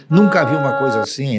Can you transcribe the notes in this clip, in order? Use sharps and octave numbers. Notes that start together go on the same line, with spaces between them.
C#4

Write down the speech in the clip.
Nunca vi uma coisa assim,